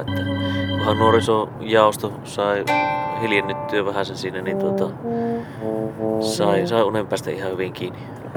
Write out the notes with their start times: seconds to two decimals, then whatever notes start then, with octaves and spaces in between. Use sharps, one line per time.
0.08 G2 C#4 B5 G6
2.67 D4 C5 G5
4.46 G3
5.03 A#3
5.60 A2
5.98 A2
6.36 F3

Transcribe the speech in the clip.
Että kunhan nuorisojaosto sai hiljennyttyä vähän sen siinä, niin tuota, sai, sai unen päästä ihan hyvin kiinni.